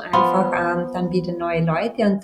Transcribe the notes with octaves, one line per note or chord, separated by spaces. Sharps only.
F3 B3 F4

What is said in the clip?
einfach ähm, dann wieder neue Leute und